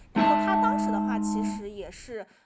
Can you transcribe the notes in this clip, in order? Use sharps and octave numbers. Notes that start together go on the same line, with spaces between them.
G#3 D#4 E5 A5